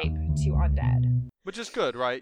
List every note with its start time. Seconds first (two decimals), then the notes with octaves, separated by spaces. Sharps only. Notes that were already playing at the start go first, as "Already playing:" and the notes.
0.04 D#2
0.29 D2
0.54 C#2
0.82 B2